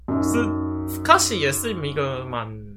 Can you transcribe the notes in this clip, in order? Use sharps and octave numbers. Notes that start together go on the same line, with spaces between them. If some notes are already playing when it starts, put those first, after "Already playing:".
F#2 D#4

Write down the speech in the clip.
是 Fukashi 也是一个蛮